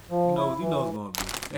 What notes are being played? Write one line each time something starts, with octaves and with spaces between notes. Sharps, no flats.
F3
E4
E3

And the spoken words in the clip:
You know, you know it's gonna be.